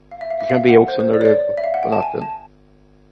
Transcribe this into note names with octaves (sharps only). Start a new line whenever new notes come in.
F5
E5
F5
E5
F5
F#5
C5
C5
D5
C#5
D5
E5
F5
F#5
G5
A5
G#5
A5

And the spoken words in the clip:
Du kan be också när du är på, på natten.